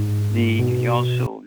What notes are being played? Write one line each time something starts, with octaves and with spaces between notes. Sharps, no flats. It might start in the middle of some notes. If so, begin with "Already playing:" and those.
Already playing: G#2
B2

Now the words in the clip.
the you also